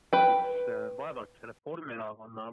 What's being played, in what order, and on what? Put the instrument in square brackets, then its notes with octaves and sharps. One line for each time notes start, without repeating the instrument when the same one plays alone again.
[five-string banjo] B4 G5